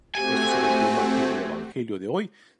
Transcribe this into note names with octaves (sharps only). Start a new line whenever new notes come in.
A3 C4 F#4 G4 G#5